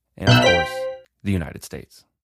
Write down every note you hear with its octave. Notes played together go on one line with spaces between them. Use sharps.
B1 E6 F#6 G6
C5 G5 B6 F7